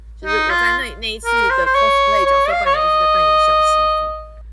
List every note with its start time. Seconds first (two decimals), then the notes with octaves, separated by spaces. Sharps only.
0.24 D#4
0.50 F4
1.25 A#4
1.50 C5
1.65 C5
1.75 C#5
2.25 C#5
2.51 F5
2.66 C#5
2.76 D#5